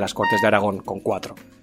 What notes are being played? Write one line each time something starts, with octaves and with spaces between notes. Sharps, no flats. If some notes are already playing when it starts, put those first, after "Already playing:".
A#5